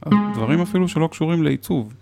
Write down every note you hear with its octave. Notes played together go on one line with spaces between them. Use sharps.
G#3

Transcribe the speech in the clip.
דברים אפילו שלא קשורים לעיצוב.